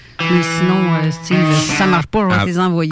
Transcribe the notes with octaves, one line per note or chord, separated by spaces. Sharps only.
E3
D#3
D3